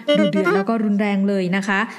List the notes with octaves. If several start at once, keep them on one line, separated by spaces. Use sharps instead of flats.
D4
D#4
D4
D#4
F4
G#4
G4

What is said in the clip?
ดูเดือดแล้วก็รุนแรงเลยนะคะ